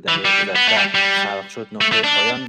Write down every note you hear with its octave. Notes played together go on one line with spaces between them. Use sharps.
E3
G3
B3
A3
G3
G3
A3
A3
D4